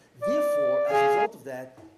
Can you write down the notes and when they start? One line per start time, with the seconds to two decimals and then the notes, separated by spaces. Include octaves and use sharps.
0.22 D5
0.88 G#4 F5